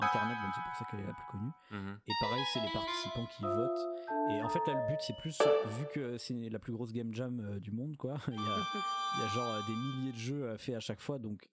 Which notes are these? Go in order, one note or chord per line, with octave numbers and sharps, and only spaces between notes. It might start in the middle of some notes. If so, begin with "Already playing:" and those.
F#5 G#5 B5 D#6 E6 G6
A#5
B4
G#5
E5
E4
F4
E5
F4 C5 E5 F5 D#6 E6
D4 A4 E5 A5 G6
A4 A#5 D#6 A6
C#5 D#5
F#7
A4 D5
G5 D6